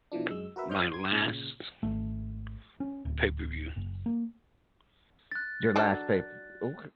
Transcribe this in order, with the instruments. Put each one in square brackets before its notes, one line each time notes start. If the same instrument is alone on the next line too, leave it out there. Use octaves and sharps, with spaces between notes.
[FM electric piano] B2 E3 F3 D4
F#2 G#3 E6
F#4 A#4 B4 E5
C5 C#5 D#5 F6 G6
C6 G#6
A#2 C#3
[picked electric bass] G#1 A3
C#4
D1
F#1
A#3
[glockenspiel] F#6 A6
[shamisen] F#3 D4 A4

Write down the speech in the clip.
My last pay per view. Your last paper. Okay.